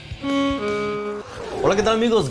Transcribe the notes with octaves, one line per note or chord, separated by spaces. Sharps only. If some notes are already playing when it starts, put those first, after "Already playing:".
C#4
G#3